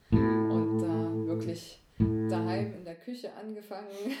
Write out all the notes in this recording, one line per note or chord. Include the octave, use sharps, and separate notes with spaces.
A2
A2